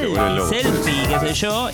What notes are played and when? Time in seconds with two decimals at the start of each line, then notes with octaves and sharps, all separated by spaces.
0.17 E5 G5 D6 D#6
0.64 G2 C3 D#3 E3 A3
0.86 G#1 B6 E7 F7
0.99 F#1 B2
1.13 E5 F#5 D6